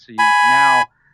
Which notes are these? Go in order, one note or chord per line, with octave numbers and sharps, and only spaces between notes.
G#5 B5